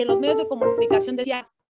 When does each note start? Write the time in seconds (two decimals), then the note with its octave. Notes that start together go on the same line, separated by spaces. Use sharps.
0.09 G4
0.27 A4
0.61 C5
0.65 A#4
0.78 A#4
0.91 G4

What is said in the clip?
en los medios de comunicación decía,